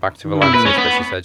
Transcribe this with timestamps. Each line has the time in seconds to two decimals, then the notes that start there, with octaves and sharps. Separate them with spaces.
0.43 E4
0.54 B4
0.66 C#4
0.78 B3